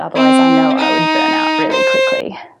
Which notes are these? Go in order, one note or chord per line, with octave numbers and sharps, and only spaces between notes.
C4
D#4
C5